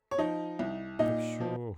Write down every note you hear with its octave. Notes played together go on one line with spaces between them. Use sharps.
C#5
F3 D#4 D#5
C2
A#2 D#4 D#5
F3